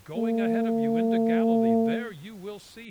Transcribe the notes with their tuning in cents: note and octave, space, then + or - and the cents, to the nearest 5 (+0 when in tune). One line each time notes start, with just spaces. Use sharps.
A#3 -40